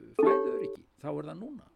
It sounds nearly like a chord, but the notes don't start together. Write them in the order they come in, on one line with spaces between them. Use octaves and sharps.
A4 D#4 G4 C#5